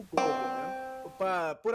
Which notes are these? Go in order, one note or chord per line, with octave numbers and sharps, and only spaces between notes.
C4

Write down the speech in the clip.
o Globo, né? Por